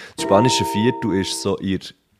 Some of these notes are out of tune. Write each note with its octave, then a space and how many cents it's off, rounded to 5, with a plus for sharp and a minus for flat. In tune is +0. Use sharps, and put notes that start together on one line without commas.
E4 +0 G4 +0 A#4 -20